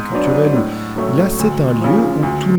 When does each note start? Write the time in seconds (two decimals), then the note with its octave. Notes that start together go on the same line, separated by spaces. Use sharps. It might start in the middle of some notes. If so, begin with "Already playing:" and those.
Already playing: G#2
0.12 F#3 B3 D4
0.55 A2
0.96 F#3 A3 C#4
1.39 D2
1.81 C#3 F3
2.23 D2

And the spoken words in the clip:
culturelles où là c'est un lieu où tout le